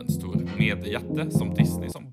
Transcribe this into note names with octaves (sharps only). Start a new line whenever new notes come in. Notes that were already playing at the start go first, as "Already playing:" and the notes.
Already playing: B3
F2
F2
F2
G#3
D#3
F2
F2